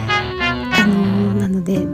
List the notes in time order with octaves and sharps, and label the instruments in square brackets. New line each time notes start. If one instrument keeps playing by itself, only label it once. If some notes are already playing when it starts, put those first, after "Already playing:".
Already playing: [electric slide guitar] A2
[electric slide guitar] F#4 [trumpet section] G#4
[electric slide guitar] B3 [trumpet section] F4
[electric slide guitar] F3 [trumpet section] F#4
[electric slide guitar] A2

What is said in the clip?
あの、なので